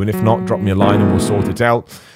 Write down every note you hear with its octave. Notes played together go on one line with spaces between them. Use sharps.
F#3
G#2 B2 E3 G#3 A3 D#4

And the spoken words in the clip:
And if not, drop me a line and we'll sort it out.